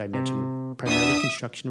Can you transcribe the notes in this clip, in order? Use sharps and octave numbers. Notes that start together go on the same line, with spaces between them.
C3
E2 B3 D4 E5 D#6